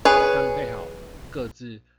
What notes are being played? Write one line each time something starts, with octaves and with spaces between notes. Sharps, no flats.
G#4 B4 C#5